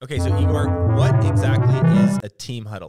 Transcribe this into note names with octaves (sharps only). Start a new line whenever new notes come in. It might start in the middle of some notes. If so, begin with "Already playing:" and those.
F2
G2
F2
G2
F2
A2
C3
A2
G2
G2
A2
B2
C3
E3
G3